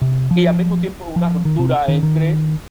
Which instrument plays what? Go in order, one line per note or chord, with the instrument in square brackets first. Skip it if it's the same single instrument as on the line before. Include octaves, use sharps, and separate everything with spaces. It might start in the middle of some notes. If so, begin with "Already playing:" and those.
[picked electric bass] C3
F3
F3
D#3
C3
D#3
D#3